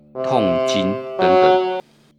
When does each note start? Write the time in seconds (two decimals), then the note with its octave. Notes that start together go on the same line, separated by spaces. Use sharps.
0.16 C3
1.19 F#3